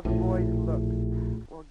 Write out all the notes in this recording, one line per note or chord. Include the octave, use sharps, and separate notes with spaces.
A#1 A2